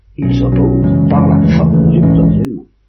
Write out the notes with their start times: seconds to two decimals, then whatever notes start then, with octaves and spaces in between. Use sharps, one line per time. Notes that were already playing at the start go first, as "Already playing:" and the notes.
0.22 B1 B2 F#3 C#4
0.52 B1 B2 F#3 C#4
0.82 F#2 C#3 E3 G#3 C#4
1.12 F#2 C#3 E3 G#3 C#4
1.42 D#2 C#3 E3 A3
1.72 D#2 C#3 E3 A3
2.02 B1 A2 E3 G#3 C#4